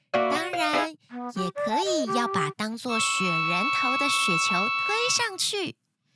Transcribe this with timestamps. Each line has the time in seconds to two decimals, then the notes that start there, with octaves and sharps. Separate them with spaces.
0.14 A#3 E4 F#4 D5
0.35 F#4
0.53 F5
0.73 E4 G#4 D#5 F5
1.11 B3
1.36 G4
1.55 D5
1.70 A5
1.85 D#5
2.07 G4
2.90 C#6 E6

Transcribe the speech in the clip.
当然也可以要把当做雪人头的雪球推上去。